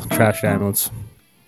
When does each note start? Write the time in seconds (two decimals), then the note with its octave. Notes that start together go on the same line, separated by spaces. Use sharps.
0.11 C3 F3 A#3 D#4 E5
0.46 E3 G#3 C4